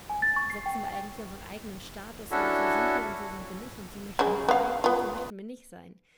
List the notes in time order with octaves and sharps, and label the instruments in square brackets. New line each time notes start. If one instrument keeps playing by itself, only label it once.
[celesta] G#5
A6
C#6
C7
G5
[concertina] C#4 D4 E4 F#4 A4
[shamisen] C#3 G#3
B3 F5
B3 F4